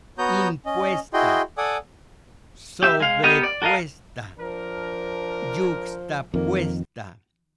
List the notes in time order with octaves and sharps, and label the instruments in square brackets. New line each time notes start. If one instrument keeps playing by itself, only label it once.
[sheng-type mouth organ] B3 F#4 C#5 A#5 D#6 G6
C#4 D#5
E4 F#4 G#4 D#5 G5 C6
A4 D5 F#5 G#5 D6 D#6
[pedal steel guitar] G4 E5
G#3 F5
B3 G4 A#4 D#5
D5
F#4 A4 A#4 D#5 F5
[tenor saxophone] F3 [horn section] D4 A#4
[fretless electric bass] F2 D#3 [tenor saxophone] A#3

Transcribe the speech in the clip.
impuesta, sobrepuesta, yuxtapuesta,